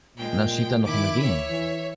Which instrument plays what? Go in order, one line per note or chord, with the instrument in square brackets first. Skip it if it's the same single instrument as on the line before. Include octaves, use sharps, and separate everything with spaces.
[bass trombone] A#2 [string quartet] G#3 G5
[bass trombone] D#3 [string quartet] E4 D6
[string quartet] C#5 E5
[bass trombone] E3